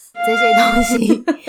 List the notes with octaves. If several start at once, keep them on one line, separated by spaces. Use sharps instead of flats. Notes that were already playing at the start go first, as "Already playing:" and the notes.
F5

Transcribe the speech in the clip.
这些东西